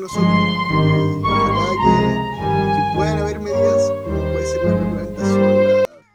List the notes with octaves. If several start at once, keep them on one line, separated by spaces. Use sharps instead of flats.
G1 G2 F3 G#3 C6
G#1 G2 D#3 G3
G#1 G#2 G3 A#3 C#6
C6
C#2 C3 F3 G#3 A#5
G1 F2 D#3 G3 G#5
D#2 D#3 G#3
G2 G3 A#3 C#5
D#2 D#3 G3 C5
G1 G2 F3 G#3
G2 G3 A#3 C5